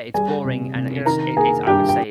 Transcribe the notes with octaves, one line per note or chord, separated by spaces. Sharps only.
G3 G#4 G#5
C3
C3
D#3 A#4 A#5
A#3 G#4 G#5
G2 G4 G5
G5